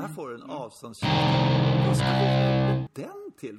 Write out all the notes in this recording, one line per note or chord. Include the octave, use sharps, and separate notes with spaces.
C2 D#3
C2